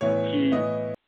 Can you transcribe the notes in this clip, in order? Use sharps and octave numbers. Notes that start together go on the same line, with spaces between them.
A2 E3 B3 E4 C#5
A2 E3 B3 E4 D#5